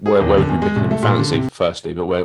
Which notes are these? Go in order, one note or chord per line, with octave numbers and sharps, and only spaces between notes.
G#4
D#1
D3
E2
G#3
C2
A3
A#2
D3
C3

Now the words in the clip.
Where, where would you be picking him in fantasy? Firstly, but where?